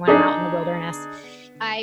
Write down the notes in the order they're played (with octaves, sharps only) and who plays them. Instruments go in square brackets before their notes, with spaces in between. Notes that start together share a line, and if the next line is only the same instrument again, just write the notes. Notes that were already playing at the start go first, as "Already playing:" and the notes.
[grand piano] D4 D#4 G#4